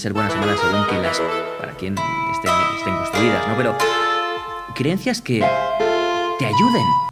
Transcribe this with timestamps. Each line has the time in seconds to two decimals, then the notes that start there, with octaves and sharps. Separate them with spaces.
0.16 A4
0.29 E3
0.42 G#4
0.58 A#4
0.73 D#5
0.88 B2
1.03 E3
1.18 E2
1.29 A4
1.97 E4
2.46 E4 D#5 E5
3.13 A#3 G#4 D5
3.80 F4 A4
5.41 C5 E5 F5 G#5
5.80 F4 A4
6.53 B5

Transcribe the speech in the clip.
ser buenas o malas según las, para quien estén, estén construidas, ¿no? Pero creencias que te ayuden